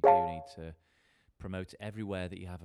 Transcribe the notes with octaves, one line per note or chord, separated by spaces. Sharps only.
G#4 C#5 F5 A5